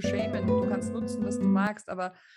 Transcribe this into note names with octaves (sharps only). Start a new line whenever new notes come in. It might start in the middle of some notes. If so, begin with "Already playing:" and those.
B3 D5
B3 E5
C5
A2
B4
B3 C5
B3
B3
B3
G3